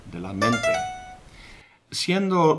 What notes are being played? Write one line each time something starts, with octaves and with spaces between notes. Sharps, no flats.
D5
F5
E5
F#5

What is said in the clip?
de la mente. Siendo